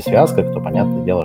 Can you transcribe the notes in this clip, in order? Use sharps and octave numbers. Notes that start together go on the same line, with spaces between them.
C3 F3 A#3 C5
C3 F3 A#3